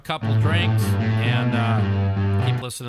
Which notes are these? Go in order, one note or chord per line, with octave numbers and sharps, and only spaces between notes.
A2
G2
A2
G2
A2
B2
A2
G2
G2
B2